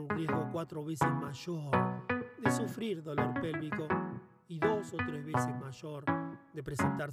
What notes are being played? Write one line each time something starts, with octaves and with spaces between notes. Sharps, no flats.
G#3 G#4
B2 G#3 C#4 G#4
C#3 E3 B3
B2 F#3 B3 B4
B3 B4
B2 B3 C#4 C#5
B2 G#3 B3 G#4
C#4
E4
G#3 G#4
E3 F#3 G#3 B3 F#4
E3 B3 E4
B3 B4
B2 B3
E3 C#4
C#3 F#3 G#3 C#4 G#4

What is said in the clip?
un riesgo cuatro veces mayor de sufrir dolor pélvico y dos o tres veces mayor de presentar